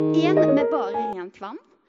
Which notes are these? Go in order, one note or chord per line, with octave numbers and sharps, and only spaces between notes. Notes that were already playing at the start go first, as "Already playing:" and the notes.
Already playing: D#3 G#4
G#4
D#5
C#5
A#4
G#5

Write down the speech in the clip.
En med bare rent vann,